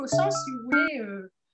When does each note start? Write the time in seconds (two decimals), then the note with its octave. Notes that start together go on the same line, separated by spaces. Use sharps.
0.12 C#3 D4 E5
0.35 E6
0.72 D4 F6 G6 C#7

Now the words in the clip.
au sens, si vous voulez, euh,